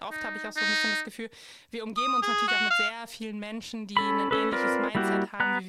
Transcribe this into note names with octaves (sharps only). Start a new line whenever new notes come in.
D#4
D#4
D#6
G#4
F#4
F5
C#4 A4 B5
C#4 A4 B4
C4 F4 A#4 B4 D5
G3 A#3 E4 F#4 G4
B3 A#5 F#6